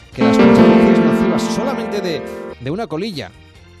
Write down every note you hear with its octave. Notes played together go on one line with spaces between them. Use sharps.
A3 C4
G3 A#3
F3 A3